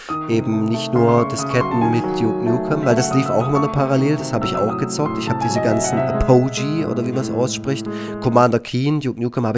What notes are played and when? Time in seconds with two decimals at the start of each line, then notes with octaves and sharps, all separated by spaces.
0.09 D#3 D#6
0.31 C3
0.52 A3
0.74 A3
0.95 C#3 C6
1.08 C6
1.17 C#3 C#6
1.38 C#3 D#6
1.50 C#6
1.61 F#3 C6
1.71 A5
1.81 D#3 G#5
2.04 F#3
2.25 F#3
2.46 A3
2.68 C#3
2.83 E5
2.89 A3
2.97 F#5
3.11 C#3 D#6
3.26 E6
3.34 A3
3.40 D#6
3.55 A3 C#6
3.76 C3
3.97 D#3
4.20 C3
4.42 F#3 E6
4.55 E6
4.63 A2
4.69 D#6
4.84 A2
5.05 A2 C6
5.27 C3 A5
5.41 G#5
5.49 F#3
5.56 D#5
5.71 C3 E5
5.84 F#5
5.92 C3 E5
6.14 G#3
6.35 G#3
6.57 G#3
6.78 A2
7.00 G#3
7.21 A2
7.44 A2
7.65 A2
7.86 G#3
8.08 G#3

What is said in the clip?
eben nicht nur Disketten mit Duke Nukem, weil das lief auch immer nur parallel, das habe ich auch gezockt. Ich habe diese ganzen Apogee oder wie man es ausspricht, Commander Keen, Duke Nukem habe